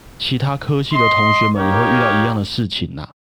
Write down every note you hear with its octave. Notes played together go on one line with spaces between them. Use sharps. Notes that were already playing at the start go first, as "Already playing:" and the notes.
D#5 C6
A#3 D#4 G4 A#4 C#5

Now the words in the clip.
其他科系的同学们也会遇到一样的事情呐？